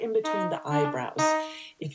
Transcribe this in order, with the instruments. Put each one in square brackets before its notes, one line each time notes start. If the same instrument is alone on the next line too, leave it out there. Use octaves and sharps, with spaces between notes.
[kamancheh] D#4
D4
D#4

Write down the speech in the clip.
in between the eyebrows. If